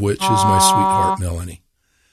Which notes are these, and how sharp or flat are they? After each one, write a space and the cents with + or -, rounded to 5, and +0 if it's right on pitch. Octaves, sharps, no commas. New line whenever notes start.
G3 -40